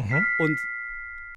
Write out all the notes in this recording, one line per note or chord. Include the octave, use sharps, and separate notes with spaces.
F6 B6 C7